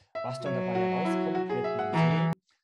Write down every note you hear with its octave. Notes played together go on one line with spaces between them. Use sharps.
E5
F#3 C#5
F#4
E4
F#4
G#4
E5
F#5
E3 A#5